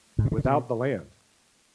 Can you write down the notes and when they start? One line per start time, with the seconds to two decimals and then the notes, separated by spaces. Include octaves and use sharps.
0.19 G#2
0.25 A#2
0.32 D#3
0.38 C#3
0.45 B2